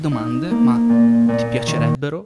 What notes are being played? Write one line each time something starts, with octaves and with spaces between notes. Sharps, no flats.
D#4
A#3
A#2
A#2
D#3